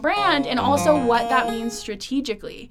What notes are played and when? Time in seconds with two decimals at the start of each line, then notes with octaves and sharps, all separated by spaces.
0.17 C#3
0.58 G2
0.77 F3
0.95 A#2
1.14 A#3
1.30 A#3
1.48 G#4